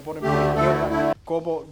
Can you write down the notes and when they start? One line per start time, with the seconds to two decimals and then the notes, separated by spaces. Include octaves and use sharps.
0.22 D2 D3 A3 G4
0.55 D2 D3 A3 A4
0.67 F#4
0.72 E4
0.89 D3 A3 E4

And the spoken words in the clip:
ponen por izquierda. Como,